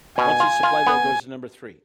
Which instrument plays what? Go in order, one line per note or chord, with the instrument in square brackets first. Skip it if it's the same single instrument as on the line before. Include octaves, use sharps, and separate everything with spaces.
[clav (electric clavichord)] B2 [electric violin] G#5
[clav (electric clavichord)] F4
F4
B3